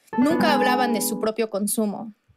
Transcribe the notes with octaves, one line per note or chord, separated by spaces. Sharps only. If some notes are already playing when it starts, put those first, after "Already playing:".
A4
D4
B3
G#3
G#4